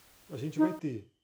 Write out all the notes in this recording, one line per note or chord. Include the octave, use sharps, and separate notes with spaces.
D#4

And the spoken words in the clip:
A gente vai ter